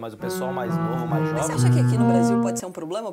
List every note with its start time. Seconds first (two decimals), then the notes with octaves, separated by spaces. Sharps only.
0.21 F#3
0.66 E3
1.09 D#3
1.53 B2
1.97 A#3